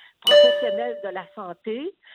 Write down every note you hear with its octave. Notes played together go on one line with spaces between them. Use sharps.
D5 F#7